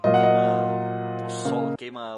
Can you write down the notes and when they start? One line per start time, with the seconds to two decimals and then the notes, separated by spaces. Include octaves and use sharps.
0.04 A#2 F#3 A#3 D#5
0.14 F#5
0.23 D#5
1.45 C#3 A#3